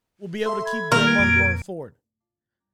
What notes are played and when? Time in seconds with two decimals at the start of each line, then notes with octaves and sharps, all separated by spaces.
0.46 A4 E5 C6
0.66 B5 G#6
0.92 D#3 A3 A#3 A#4 A#5
1.06 G#6 D7
1.19 F2 A#2 D7